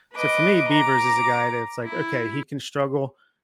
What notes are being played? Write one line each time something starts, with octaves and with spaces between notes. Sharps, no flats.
B4 D#5 D6
A#5 D6
E4